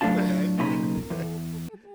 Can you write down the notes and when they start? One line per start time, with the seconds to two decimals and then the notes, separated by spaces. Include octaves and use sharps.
0.01 A2 F#3 A3 D4 F4 A5
0.58 B1 A#2 C#3 D#4 A#5 B5
1.10 E2